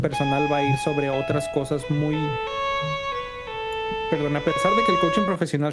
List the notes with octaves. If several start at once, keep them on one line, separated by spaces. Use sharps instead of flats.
G#5
G#5
E5
B4
A4
C#5
B4
A4
B4
C#5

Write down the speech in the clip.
personal va a ir sobre otras cosas muy, perdón, a pesar de que el coaching profesional